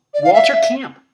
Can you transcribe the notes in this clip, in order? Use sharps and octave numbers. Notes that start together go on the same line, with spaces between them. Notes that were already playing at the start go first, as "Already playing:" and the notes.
D5
F5
E5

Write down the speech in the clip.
Walter Camp.